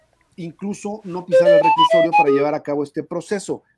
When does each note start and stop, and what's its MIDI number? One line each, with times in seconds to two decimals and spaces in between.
1.32 1.41 72
1.45 1.62 74
1.63 1.75 81
1.77 1.86 83
1.90 2.05 76
2.12 2.22 80
2.26 2.41 68